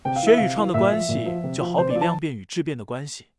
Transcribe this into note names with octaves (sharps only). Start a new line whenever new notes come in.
C3 G5
F5
E3 E5
C3 F5
E3
A#2 E5
F3
A#2
F3
C3
F3
C3 C5
D5
F3
A5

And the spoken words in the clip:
学与创的关系，就好比量变与质变的关系。